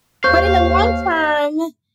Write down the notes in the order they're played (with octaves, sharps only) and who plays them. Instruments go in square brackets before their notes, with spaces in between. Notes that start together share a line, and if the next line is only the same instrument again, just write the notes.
[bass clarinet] D#2 [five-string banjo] C5 [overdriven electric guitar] F5 [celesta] C#6 G6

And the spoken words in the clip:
But in the long term,